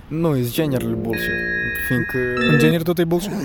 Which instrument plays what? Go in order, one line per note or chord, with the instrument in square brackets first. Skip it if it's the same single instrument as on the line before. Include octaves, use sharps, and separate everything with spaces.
[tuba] A#1
[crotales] G#6 A#6 D#7
[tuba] A#3 [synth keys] E6 A6